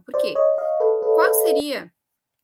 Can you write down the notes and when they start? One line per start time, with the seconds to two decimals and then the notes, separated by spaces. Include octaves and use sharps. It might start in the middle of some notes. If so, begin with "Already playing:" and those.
0.14 C5 D5
0.35 C#5 D#5
0.58 D#5 F5
0.80 A4 B4
1.02 A4 B4
1.24 A4 B4